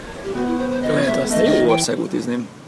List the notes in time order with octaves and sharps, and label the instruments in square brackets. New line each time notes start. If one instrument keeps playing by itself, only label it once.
[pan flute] G4
[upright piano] B3 [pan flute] F#4
[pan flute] E4
C5
C5
D#5
E5
[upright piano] A3 [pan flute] D#5
[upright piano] D#3
E3
[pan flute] G5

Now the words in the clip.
Lehet azt is. Jó országútizni,